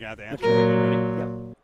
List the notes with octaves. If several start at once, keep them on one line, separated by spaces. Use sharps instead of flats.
A#2 F#3 A#4